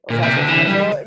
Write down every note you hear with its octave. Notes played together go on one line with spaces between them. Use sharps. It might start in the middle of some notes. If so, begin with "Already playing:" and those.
A#2
C3
D3
E3
G3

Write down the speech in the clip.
O gracias, gracias.